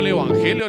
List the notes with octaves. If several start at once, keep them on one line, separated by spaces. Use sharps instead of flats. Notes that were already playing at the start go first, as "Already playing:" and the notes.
Already playing: G1 G2 D3 G4 A4
F3
A2 A4